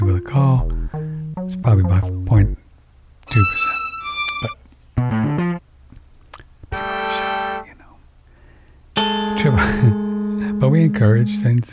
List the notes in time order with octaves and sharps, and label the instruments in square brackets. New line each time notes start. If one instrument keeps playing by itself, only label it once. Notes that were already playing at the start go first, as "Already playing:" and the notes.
[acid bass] F4
F3
E1
D#3
F#3
A#2
F3
F#2
G1
[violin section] E6
D6
[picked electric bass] B2
A2
D3
F3
[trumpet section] G3 A3 A4 G5
[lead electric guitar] G#3 A4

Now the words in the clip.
with a call. It's probably about 0.2%. But people are shy, you know. Triple. but we encourage things.